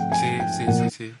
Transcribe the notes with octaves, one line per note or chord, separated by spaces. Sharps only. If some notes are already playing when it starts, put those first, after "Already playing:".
Already playing: G#2 F3 A3 C4 F#5 G5
G#5
G5
A#2 F3 A#3 F#5